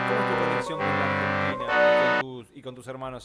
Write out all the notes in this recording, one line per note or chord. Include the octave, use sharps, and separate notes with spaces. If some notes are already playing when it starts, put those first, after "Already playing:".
Already playing: B2 G3 C4
B4
A#4
B4
B4
C#5
G2 D3 G3 C4
C5
C#5
F#3 B3 D#4 F#4 A4 D5